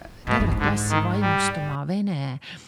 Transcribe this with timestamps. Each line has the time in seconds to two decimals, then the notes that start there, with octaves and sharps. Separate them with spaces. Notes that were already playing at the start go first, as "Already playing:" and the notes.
0.27 G#2 B2
0.40 G2
0.51 G#2
0.58 D3
0.89 D#3
1.21 G3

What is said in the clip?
tervet klassi vaimustuma vene